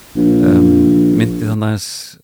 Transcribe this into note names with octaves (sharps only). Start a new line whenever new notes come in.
A#1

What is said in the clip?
um, myndi þannig aðeins